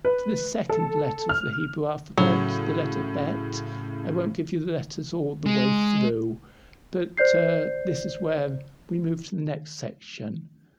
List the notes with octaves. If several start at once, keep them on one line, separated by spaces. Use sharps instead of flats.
B4
A4
F6
A2 C#3 F#3
G#3
C5 D5 G6 C7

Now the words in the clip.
to the second letter of the Hebrew alphabet, the letter Bet, I won't give you the letters all the way through, but uh, this is where we move to the next section.